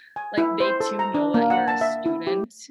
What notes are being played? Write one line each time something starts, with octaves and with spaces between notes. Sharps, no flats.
G#5
E4
C5
A4
A#5
D4
A#3
F#5
A5
E5
E4
G4